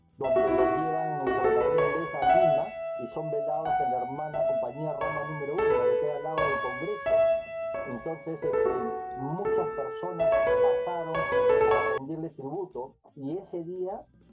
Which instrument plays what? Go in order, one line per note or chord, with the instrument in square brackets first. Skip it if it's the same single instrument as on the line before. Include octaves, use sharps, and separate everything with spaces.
[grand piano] E5
F#4
E4
F#4
F#4
A4
B4
C#5
F#5
E5
F#5
E5
C#5
A4
B4
C#5
E5
C#5
B4
A4
F#4
A4
E5
C#5
B4
C#5
B4
A4
A4
C#5